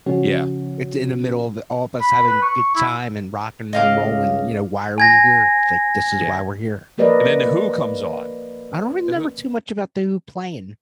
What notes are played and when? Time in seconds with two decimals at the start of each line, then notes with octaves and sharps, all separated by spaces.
0.06 C#3 F3 C#4 F#4
2.01 B5
2.28 B4
2.42 C#6
2.75 E4
3.73 C#2 D#5 F5 D6
4.98 G#5 G#6 A#6
6.98 F3 A#3 A#4 B4 D5 D#5